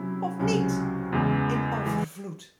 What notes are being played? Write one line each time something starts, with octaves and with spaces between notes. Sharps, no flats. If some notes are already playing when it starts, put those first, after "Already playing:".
Already playing: C3 F#3 C#4 E4
C#2 C3 F#3 C#4 F#4
E2 C#3 E3 G#3
E3 G#3